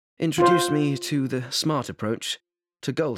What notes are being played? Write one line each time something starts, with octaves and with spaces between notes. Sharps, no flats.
F4 C5